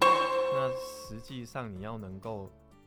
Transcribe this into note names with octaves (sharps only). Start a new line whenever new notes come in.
C5 C#6